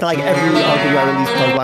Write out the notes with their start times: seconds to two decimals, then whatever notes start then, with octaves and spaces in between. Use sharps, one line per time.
0.14 C#3
0.34 F3
0.55 A3
0.75 F#3
1.26 A#3
1.35 C4